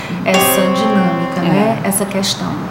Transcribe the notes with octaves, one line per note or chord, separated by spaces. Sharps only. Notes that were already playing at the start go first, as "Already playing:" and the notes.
C4 G4 C#5 D#5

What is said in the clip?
essa dinâmica, né, é. né, essa questão.